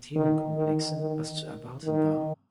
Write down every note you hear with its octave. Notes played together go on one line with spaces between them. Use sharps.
D#3
D#3
D#3
D#3